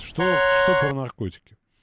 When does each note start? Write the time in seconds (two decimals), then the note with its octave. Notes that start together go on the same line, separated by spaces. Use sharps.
0.19 C#5 F#5 A#5 C6 C#6